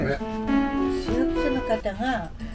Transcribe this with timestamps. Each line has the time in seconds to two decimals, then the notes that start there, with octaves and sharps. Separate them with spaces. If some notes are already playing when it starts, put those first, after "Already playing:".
0.19 A3
0.48 C#4
0.77 F#4
1.06 E4
1.36 B4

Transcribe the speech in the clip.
ね市役所の方が